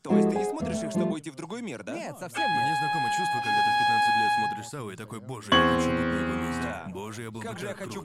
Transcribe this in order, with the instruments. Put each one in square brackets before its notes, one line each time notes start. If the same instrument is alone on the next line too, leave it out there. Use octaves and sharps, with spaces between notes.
[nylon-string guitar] F3 G#3 E4 F#4 G4 A4
G#4 C5 F#5 G#5
E2 A#3
A3
F3 G3 A3 F4
[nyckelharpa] G#5
G#5
[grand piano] E2 C4 C#6 G#6 F#7